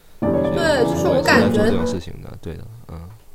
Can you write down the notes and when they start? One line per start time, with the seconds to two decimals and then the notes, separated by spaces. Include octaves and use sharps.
0.22 E1 E2 D3 G3 D5
0.33 C#5
0.44 D5
0.77 E2 C#3 E3 D5
0.96 D5
1.05 C#5
1.25 A#4
1.32 A#1 A#2 F#3 B4
1.80 B4